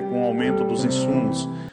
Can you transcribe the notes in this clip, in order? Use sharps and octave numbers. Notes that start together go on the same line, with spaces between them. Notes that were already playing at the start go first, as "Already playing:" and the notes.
Already playing: G3 G4
A4
G3 G4
C3 C4
E3 E4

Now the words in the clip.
Com o aumento dos insumos,